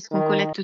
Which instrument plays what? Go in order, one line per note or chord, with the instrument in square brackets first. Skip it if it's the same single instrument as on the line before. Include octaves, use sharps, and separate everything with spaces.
[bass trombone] D#3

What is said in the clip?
ce qu'on collecte